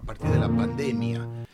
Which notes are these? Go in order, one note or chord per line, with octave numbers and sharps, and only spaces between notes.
F2 A#2 D3 D#3
A#3
A#2